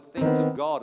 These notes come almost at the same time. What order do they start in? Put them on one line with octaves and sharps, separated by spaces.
C4 D#3 B3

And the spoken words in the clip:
things of God?